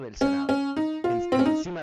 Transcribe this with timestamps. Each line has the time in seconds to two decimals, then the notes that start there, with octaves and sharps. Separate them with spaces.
0.21 C#4
0.49 C#4
0.77 D#4
1.04 F4
1.32 C4
1.39 C#4
1.46 D#4